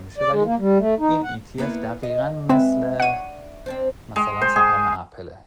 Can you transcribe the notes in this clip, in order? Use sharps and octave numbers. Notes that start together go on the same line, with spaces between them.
D5
G#3
A#3
G3
A3
D#4
F#5
A#3 B3 E4
D#5
G#3 C4 B4 E5
D4 C#5 F#5 D#7
C4 D4 C5
G#3
C5
G#4